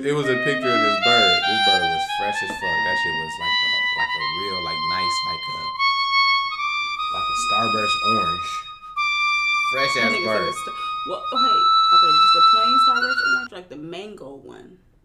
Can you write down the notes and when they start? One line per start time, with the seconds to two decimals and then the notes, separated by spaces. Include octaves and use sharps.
0.22 D#5
0.61 E5
1.01 F5
1.42 G5
1.81 G5
2.08 G#5
2.34 A5
2.60 A#5
3.39 B5
3.97 A#5
4.08 B5
4.19 C6
5.73 C6
5.78 C#6
6.50 D#6
6.57 D6
6.98 D#6
8.96 D6
9.76 C#6
10.55 D#6
11.23 D#6
11.34 E6
12.94 F6
13.01 F#6
13.08 F6
13.16 F#6
13.23 F6